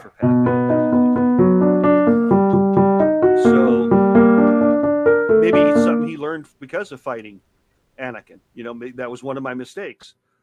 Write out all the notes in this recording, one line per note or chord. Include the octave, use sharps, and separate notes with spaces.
B2
B3
D#4
B3
B3
F#3
D4
D4
A#3
G3
G3
G3
D#4
F#4
A#3
A#3
G3
A#3
D4
D4
D4
A#4
A3
D4
A#3